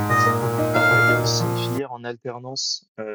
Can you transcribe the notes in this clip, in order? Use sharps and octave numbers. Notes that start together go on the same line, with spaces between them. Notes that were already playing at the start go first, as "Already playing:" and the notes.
Already playing: G#2
A#2 D#5
A#3
A#2
D#4
D#4 F5
A#2
D#4
A#2
F3